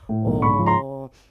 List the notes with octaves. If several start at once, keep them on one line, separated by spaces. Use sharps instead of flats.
A2
B1
G#2 B5 C#6
F3
A#5 C6